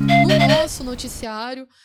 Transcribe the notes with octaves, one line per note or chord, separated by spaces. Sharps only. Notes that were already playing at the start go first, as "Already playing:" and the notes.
Already playing: C#3 G#3 C#4
F5
D#5
F5
D#5